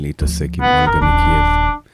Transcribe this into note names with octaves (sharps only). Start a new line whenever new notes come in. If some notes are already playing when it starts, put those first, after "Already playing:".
D2 F3
D3 D#3 B3
F#1 A#4
D#1 A#1 D4